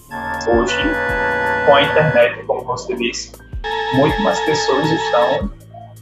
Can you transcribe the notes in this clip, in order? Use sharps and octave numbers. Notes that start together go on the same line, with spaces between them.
D#2 C#3 A5 G#6
B4
A4 G#5 A#5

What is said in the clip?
hoje, com a internet, como você disse, muito mais pessoas estão